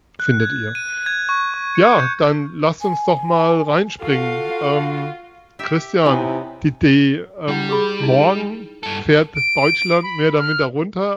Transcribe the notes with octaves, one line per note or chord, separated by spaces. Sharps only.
F#6
G#6
D#7
G#6
C#6
C#6
C#7
G6
G#5
F4 F#4 A4 F5
G4 E5
C3 B3 D#4 E4 C#5 G#5
G3 E4 F#5
G4 G#4 B5
D#4 E4
G2 A4
D7
B5
F6